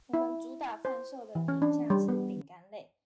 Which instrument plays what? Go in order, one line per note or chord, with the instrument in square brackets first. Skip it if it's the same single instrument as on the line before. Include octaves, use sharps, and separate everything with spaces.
[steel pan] E4
C5
E3
C#4
D4
G3
B3